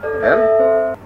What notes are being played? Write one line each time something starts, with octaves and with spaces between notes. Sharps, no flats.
A4 D5
E5
A4
E5
C4 C5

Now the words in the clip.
હેલ્પ.